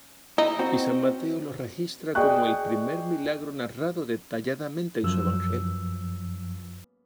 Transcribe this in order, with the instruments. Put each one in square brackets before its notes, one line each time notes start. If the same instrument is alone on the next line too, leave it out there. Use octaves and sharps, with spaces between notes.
[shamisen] D#4 [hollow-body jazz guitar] E4
[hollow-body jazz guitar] C4 F#4
[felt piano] G#4 D5 D#5 G5 C#6 F#6
[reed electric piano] F#2 F3 E6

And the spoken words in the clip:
Y San Mateo lo registra como el primer milagro narrado detalladamente en su Evangelio.